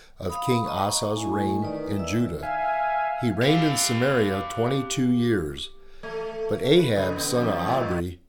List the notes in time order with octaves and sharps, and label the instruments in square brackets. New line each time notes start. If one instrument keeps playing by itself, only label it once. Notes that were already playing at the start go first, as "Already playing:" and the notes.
[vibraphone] F5 B5 D#6
D#5 A#5 C#6
[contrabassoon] A2 [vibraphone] G#5
[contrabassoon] D#3 [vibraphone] B4 D5
[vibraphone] E5 E6
[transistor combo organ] E5 F5 G#5
[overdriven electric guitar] G4 F5
[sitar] A3
B4
C#3
B3
F2
A2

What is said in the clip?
of King Asa's reign in Judah. He reigned in Samaria 22 years. But Ahab, son of Abri,